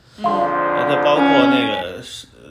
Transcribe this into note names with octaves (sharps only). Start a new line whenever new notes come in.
F2 G#2 D3 F5 C6
C#4